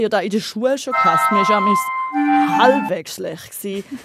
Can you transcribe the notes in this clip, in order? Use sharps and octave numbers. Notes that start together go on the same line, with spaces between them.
E5 F5 G5 A#5 C6 E6
C6
D4 G5
G#3 C#4 A5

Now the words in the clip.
ja da in der Schule schon gehasst. Mir war es halbwegs schlecht gewesen,